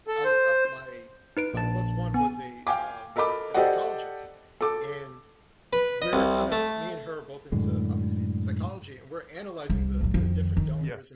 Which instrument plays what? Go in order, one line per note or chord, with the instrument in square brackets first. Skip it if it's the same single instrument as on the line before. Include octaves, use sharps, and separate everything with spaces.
[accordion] A4
C5
[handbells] D#4 B4 D7
[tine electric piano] A#1 A5
[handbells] B3 [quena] G#5
[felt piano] F5 G5 G#5 D6
A4 A#4 D#5 B5 D6
G4 A4 C5 D5 D#5 F#5
A4 D6
[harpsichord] B4
D#5
C2
A3
[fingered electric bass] F#2 A2 D3 G#3
[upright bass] C2
A2 F#3
F2 D#3
D#3